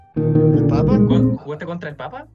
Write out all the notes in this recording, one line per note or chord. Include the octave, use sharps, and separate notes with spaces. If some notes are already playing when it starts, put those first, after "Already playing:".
A#2 D#3
A#2 D#3
A#2 D3
C2 D#3
A#2 G#3
A#2 C4